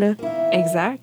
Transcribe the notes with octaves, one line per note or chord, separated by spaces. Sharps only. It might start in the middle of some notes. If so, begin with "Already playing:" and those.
D#3 A#3 E4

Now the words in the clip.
Là. Exact.